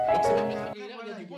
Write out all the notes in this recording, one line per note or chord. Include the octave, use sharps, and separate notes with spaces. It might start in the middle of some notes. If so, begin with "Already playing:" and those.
Already playing: D#5 F#5
E5 G#5
A#4 C#5